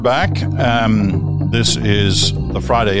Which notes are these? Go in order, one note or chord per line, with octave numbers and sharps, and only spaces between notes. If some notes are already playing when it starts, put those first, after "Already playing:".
Already playing: C4
G2 D3
A1 B3
E3
G2 D3
E3
D3
F#3
A1 E3
G2 D3
C2 F#3